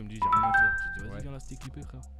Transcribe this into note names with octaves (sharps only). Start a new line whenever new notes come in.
B5
E6
G5
G6